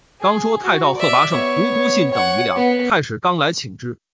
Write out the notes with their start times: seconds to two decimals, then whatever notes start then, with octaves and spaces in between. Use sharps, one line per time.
0.21 G#4
0.62 F#4
0.96 D5 E5
1.33 B3 C#5
2.11 C#5 F#5
2.56 B3